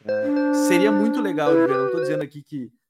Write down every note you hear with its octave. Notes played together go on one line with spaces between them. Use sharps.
C5
D4
C5
E4 B4
G4
B4
F#4
B4
C5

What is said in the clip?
é, seria muito legal de ver, não estou dizendo aqui que